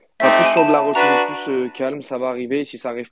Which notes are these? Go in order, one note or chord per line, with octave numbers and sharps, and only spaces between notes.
A3 C4 D#4 G4 E5
E5
G#5
A5
D4 F#4 B4 A#5